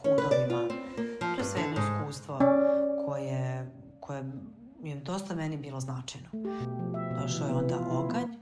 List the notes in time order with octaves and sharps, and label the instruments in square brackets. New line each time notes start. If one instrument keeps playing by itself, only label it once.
[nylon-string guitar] C#4
B4
D5
F4
C4
A#3
F3
G2
D3
G#2
[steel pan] C#4 [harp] D5
[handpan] A3
G4
B2
F3
E5
B2
E3
B3
F4
E4
B3